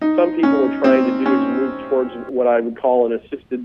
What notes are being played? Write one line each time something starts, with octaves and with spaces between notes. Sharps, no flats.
D#4
C#4
C4
C#4